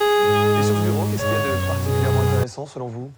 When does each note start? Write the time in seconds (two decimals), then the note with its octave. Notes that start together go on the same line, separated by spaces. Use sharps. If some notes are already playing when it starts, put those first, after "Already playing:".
Already playing: G#4
0.21 G#2
1.19 G#2 C#5
1.52 F#2 B2
1.86 G#4